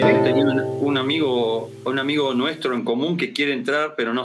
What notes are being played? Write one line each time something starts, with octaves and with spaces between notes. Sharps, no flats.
A2 C3 A4 D#5